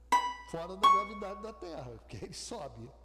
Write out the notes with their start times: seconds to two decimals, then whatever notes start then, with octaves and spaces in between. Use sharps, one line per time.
0.12 B5
0.83 C#6